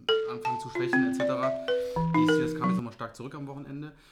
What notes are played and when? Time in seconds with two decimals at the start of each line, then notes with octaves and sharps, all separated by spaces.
0.09 A4
0.45 A5
0.75 F4
0.93 C4
1.20 D5
1.43 E5
1.68 B4
1.96 E3
2.14 D#4
2.28 A#4
2.64 F#3